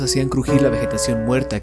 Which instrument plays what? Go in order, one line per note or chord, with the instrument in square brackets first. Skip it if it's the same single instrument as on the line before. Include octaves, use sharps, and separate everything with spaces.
[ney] F#4
[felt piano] D3 [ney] C#5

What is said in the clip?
hacían crujir la vegetación muerta